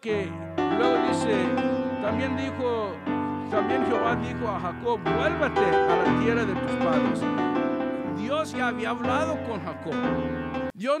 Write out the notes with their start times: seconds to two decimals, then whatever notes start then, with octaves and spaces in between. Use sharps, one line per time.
0.08 F#2 E3
0.58 D4 F#4
0.70 E4 G4
0.83 E4 G4
0.95 D4 F#4
1.07 G2 E3 C4
1.21 C4
1.33 B3
1.44 C4
1.57 C4
2.07 F#2 D3
3.06 G2 D3 B3 D4
3.52 G4
3.56 D4 F#4
3.69 E4 G4
3.81 D4 F#4
3.93 B4 D5
4.06 E2 B2
5.05 E2 D3 E4 G4
5.56 G4 B4
5.72 G4 B4
5.88 F#4 A4
6.05 E2 B2 B3 D4
6.56 C4
6.68 B3
6.81 C4
6.92 B3 D4
7.05 A2 E3 C4
7.21 B3 D4
7.38 D4 F#4
7.55 C4 E4
7.80 C4
8.04 G2 D3
8.54 B3
9.04 F#2 D3 C4
9.92 B3
10.03 E2 D3 C4
10.54 C4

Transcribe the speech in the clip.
que, y luego dice, también dijo, también Jehová dijo a Jacob, vuélvate a la tierra de tus padres. Dios ya había hablado con Jacob. Dios